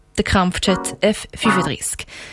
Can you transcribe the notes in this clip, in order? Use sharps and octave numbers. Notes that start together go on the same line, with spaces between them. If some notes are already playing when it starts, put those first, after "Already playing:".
G3 A#3 C#4 F#4 B4
C#3 F#3 B3 D4